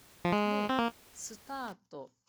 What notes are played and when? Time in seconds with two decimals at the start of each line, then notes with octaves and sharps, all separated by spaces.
0.25 F3
0.32 G#3
0.69 C4
0.79 A#3